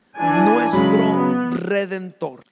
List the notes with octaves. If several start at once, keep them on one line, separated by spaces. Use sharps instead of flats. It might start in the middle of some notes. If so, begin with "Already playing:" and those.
E3 D4 G#5
C#3 F#3 G#3 B5
B3